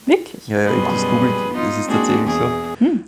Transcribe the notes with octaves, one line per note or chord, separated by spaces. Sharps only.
F#2 B2 G3 G#4 B4 C6
B3 D#4 F4
G#3 A#3 C4 D4 F#4 G#4
E2 G#4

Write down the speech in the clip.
Wirklich? Ja, ja, ich habe das googelt, es ist tatsächlich so. Hm.